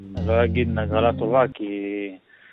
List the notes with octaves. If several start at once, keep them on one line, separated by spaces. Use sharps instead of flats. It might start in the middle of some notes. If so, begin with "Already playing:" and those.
Already playing: G2
F2
C#3
G2 C4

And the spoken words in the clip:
אני לא אגיד הגרלה טובה, כי